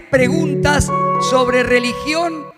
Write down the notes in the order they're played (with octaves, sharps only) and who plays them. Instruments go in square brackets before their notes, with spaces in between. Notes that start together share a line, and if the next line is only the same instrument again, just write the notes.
[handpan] D3 F#3
[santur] C#5
B4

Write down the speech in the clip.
preguntas sobre religión